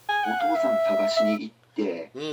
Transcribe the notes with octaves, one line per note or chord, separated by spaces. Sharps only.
G#5
F#5
F5
E5
E5